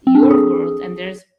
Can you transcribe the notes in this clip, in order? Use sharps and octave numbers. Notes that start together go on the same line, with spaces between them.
C4
D4
A4
G#4